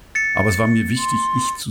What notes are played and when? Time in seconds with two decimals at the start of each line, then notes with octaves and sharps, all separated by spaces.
0.15 A6 C#7
0.97 C6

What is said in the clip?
Aber es war mir wichtig, ich zu